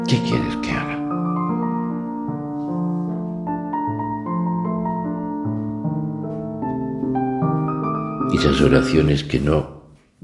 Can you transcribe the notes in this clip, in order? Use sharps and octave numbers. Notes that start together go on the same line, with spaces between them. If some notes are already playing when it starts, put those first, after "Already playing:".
Already playing: F3 A#3
D4 D#6
D3 D6
F3 D#6
D6
C6
A#3
A#5
D4
D3
F3
A3
D4 A5
A#5
A2
A#5
F3 C6
A#5
A3 C6
A#5
D4
A2
D#3
A3
C3 A5
C3
G5
D#3 D6
D#6
A3 D6
D#6
C3 D#6
F6
D#6
C3
F6